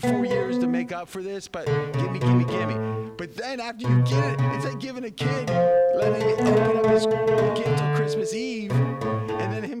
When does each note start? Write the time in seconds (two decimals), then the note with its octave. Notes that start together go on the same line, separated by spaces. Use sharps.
0.03 B3
0.31 B3
1.66 D3
1.94 C#3
2.21 B2
2.48 A2
3.84 B2
4.12 C#3
4.39 C#3
5.20 D3
5.47 F3
6.02 G#3
6.20 A3
6.38 B3
6.47 G#3
6.57 A3
6.84 A3
7.11 A3
7.27 A3
7.38 G#3
7.66 D3
8.70 B2
8.74 C#3
9.01 A2
9.28 A2